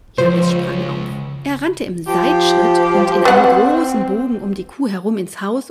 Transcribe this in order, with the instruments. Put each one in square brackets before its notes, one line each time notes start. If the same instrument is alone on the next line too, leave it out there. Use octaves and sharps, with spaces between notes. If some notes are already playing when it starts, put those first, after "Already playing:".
[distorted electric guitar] C#2 [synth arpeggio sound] F3 [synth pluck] C5
[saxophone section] F3 G4
[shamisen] B3 F#5 [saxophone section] C4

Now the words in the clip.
Jannis sprang auf. Er rannte im Seitschritt und in einem großen Bogen um die Kuh herum ins Haus